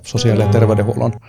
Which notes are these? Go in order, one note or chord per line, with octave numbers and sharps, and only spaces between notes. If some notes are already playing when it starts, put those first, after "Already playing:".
B3
G3
G#2